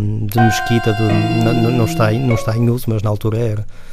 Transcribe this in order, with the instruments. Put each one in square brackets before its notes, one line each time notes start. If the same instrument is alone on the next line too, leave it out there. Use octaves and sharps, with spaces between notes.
[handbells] F4 G6 [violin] F5 [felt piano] F#5
[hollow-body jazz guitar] E3 D#4
C#5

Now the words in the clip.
de mesquita, de, não, não, está, não está em uso, mas na altura era.